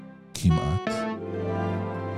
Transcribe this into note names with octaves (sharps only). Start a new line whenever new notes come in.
F#4
A#2 A3